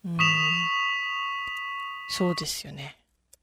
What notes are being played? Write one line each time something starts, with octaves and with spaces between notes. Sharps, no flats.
C#6 D#6 B6 E7 F7